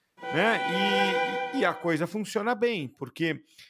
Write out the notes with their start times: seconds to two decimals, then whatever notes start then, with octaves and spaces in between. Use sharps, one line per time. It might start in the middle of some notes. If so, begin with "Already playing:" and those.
0.21 B4 G5